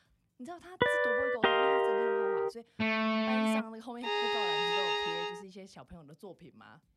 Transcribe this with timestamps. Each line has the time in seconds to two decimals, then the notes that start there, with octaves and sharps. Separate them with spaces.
0.82 B4 D5
1.44 G4 A#4 D#5 F5 C6
2.80 A3
4.05 G#4 A#5